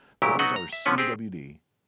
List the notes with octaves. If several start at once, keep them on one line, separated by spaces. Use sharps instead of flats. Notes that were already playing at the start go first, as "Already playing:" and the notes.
C2 A#2 C#3 F#3 E4 G4
F#3 B3 D#4 F#4 D#5 F#5
A#5
E5
D3 F3 B3 C#4 B4
C4 G4 G#4